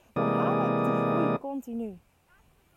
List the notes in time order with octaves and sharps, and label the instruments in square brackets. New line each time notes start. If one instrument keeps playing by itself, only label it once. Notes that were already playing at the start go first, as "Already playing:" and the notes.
[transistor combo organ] C3 E3 G#3 A#3 D5 D#6